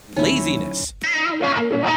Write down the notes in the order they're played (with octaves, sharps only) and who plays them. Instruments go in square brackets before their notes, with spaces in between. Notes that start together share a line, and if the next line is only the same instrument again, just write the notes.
[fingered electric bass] D#2 [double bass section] A#2 D3 F#3 [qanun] C#4 E4 [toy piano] D#4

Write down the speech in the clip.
laziness.